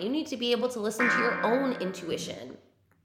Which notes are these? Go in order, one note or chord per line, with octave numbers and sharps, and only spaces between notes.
F3 F#3 C4 D4 E4 C#5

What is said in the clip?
You need to be able to listen to your own intuition.